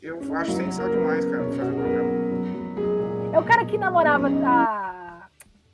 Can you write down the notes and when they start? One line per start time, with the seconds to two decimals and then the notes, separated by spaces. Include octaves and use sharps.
0.20 C#4
0.30 D#4
0.39 E4
0.48 C#3 F#3 F#4
0.71 C#3
0.78 A#3 A#4
0.94 C#3 B3 B4
1.17 G#3
1.39 B2 C#4 C#5
1.62 B2 F#4
1.70 G#4
1.77 A#4
1.85 F#3 B3 B4
2.08 F#3
2.31 F#3
2.54 F#3
2.77 F#3 G#3 G#4
3.00 A#2
3.23 G#3
3.45 B2
3.68 G#3
3.91 G#3
4.05 B3
4.14 F#3 C#4
4.32 C#3 D#4
4.46 E4